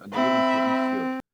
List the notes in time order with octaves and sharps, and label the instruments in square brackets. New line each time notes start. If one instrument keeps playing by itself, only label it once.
[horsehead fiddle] C4 [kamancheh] E5 B5